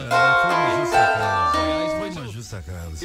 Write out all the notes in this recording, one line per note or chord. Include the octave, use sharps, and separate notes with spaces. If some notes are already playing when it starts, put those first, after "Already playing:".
F#4 A4 C5 F5
E4 F4 D#5
A4 E5 F5 G5
D5
D#4